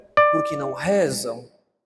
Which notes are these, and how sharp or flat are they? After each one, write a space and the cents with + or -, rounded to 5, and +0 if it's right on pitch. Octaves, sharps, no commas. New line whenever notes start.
D5 +15